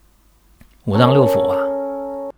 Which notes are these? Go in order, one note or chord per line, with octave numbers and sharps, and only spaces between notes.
C#4 A4 A#4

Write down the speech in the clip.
五脏六腑啊。